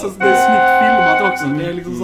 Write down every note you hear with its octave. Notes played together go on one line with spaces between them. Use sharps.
C4 F#5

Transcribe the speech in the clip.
så, det är snyggt filmat också. Det är liksom Mm.